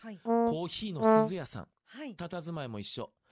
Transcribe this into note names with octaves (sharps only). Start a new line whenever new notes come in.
A#3
A3